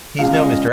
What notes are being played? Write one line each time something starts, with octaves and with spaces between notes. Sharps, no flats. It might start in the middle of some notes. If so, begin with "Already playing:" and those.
C#2 C#3 G#3 F5
D#5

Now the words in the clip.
He's no Mr.